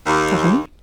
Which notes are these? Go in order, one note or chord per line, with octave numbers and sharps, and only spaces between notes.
D#2